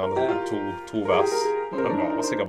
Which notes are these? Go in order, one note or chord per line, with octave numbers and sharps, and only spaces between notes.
A#4
G4
F4
A#4
G#4
G4
A#4
G#4
C5
A#4
D4
D#4
D#4
A#4
C5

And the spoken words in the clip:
Han, Ja. to, to vers. Mm. Han varer sikkert